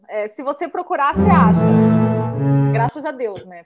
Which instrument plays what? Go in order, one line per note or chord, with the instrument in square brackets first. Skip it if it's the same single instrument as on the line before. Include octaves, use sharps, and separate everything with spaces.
[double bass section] F2 G#2 F3 G3
A#2 E3 A3
C#3